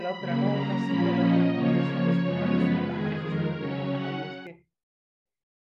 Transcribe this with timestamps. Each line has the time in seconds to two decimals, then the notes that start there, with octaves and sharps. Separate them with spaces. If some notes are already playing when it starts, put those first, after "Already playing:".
Already playing: B5
0.19 C#3 F#3 A#3
0.53 A#5
0.86 A#2 F3 A#3 C#4 B5
1.21 D#5
1.55 C#3 F3 A#3 C#5
2.23 F#2 C#3 F3 G#3 B3
2.56 B4
2.91 F2 D#3 G#3 G#4
3.25 A#4
3.59 C#3 F#3 C#4 C#5
3.93 F#5